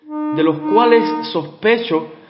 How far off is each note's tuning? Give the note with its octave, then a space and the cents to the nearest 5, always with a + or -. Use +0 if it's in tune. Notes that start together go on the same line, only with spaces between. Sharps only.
D#4 -45
D#4 -25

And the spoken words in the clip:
de los cuales sospecho